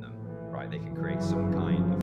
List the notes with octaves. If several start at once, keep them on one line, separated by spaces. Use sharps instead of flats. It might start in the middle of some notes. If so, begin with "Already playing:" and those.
Already playing: A#1 A2
E3
G1 F#2 C#3 E3
F3